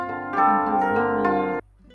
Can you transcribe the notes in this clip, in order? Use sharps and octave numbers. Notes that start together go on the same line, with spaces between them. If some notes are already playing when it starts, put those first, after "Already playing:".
Already playing: C4 F4
D3
G3 G4 A4
C4
A#4
D3
D3 F4